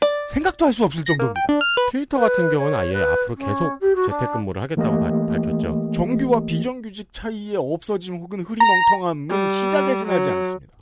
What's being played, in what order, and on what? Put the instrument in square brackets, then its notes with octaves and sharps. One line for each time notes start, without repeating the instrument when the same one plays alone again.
[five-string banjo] D5
[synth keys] A#6
A#3
G5
D4
F6
B4
[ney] B4
C#5
B4
C#4
G4
F#4
D4
[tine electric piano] E3 A3 A#3 G4 D#5
[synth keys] A#5
[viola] G3
F#3